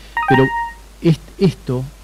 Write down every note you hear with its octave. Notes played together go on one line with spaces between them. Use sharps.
A#5
D#6
G5
A#5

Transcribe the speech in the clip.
Pero est- esto